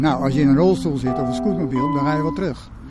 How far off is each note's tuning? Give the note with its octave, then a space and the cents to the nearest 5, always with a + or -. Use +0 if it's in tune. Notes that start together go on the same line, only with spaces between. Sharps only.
F3 +15 C4 +0
B3 +0 G4 +0 E5 +0
D4 -30 B5 +25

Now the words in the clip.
Nou, als je in een rolstoel zit of een scootmobiel, dan ga je wel terug.